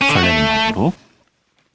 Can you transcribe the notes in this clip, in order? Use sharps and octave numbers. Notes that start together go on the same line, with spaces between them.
C#4
D3
F#4
A3